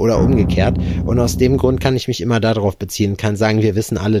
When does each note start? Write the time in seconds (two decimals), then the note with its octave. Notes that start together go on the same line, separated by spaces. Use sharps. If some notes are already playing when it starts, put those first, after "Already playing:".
0.16 B1 F2